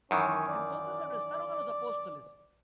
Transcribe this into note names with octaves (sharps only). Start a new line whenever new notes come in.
F#2 D#3 E3 C#4
D5